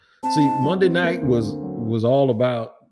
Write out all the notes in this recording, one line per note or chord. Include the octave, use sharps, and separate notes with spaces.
C4 A5
D#4
F#3
C4
A#3
D2
D2
F#3